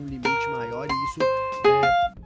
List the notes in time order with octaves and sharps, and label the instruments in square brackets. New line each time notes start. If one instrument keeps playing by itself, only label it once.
[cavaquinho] A#4
C6
C5
G#4
F5